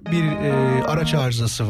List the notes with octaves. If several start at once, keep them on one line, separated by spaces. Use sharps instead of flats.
G#3 D#5
G#3 D#5
A#3
A#3
D#3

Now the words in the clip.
bir e, araç arızası